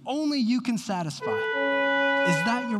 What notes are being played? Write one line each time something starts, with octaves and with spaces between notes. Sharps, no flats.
A4 B4
C#4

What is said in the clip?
Only you can satisfy. Is that your